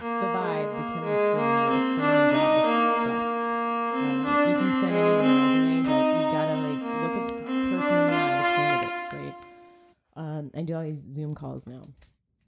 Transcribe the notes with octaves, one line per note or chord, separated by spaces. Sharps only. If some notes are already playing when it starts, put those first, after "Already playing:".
Already playing: A#3
G#3
A#3
G#3
A#3
C4
D4
D#4
A#3
A#3
C4
D4
C4
G#3
C4
D#4
D#4
C4
A#3
C4
D4
F4
F4